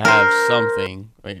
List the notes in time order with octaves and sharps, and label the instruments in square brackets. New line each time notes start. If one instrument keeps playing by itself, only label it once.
[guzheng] A#4 C5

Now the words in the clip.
have something,